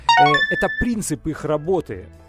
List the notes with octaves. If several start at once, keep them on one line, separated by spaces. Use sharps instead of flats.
A#5
F#5
C#6
A6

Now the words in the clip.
э, это принцип их работы